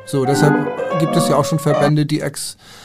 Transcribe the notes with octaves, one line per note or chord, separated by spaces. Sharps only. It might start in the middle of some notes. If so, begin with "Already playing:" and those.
Already playing: C5
F#4
D3 G3 B3 D4 G4
G#4
B4
B4
C5
C#5
B2 G3 A#3 D#4
D#5
D3 G3 C4 D5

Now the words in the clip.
So, deshalb gibt es ja auch schon Verbände, die ex,